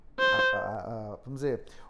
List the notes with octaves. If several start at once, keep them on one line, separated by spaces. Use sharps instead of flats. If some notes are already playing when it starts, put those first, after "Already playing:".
C5